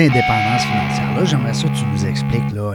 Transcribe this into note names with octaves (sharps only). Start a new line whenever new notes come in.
C#2 F#5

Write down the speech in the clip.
indépendance financière, là, j'aimerais ça que tu nous expliques, là,